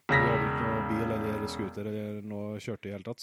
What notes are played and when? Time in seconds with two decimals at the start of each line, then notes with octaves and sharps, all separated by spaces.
0.09 E1 C#3 A#6 B6